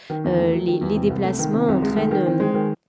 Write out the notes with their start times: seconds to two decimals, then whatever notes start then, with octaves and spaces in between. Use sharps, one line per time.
0.10 D#3
0.24 E2
0.38 A3
0.52 F#3
0.67 D#3
0.81 E2
0.96 C3
1.10 C2
1.24 A3
1.39 D#3
1.53 C3
1.68 C2
1.82 G#3
1.97 D#3
2.11 D#3
2.26 C4
2.40 G#3
2.55 D#3